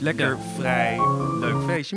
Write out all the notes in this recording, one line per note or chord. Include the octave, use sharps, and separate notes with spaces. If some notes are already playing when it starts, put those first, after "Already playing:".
Already playing: A2
A3
F3 G5
F3
G5
F3 F5
G5
C#3 C#6
E3 D6
C#3 D6
A#5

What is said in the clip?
Lekker ja. vrij leuk feestje.